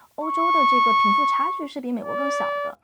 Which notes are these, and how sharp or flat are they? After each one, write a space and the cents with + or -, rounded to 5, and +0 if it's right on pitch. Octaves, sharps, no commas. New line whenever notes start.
C#6 -15
D5 -30